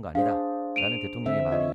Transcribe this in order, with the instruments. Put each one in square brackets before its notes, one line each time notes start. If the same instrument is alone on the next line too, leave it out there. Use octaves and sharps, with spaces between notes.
[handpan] D4 G#4 C5 [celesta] F5
[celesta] D7 D#7 F7
[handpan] D3 C4 E5
[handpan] F4 C#5 [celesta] D#5